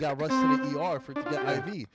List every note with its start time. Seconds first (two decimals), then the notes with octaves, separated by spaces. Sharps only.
0.30 C4
1.16 D4
1.26 F4
1.37 G4
1.48 G4